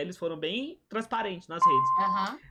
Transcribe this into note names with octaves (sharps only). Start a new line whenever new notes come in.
C6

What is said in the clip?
Eles foram bem transparentes nas redes. Aham.